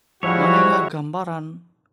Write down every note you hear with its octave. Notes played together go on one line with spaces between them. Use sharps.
F3 G3 G#3 E4 F#4 C#5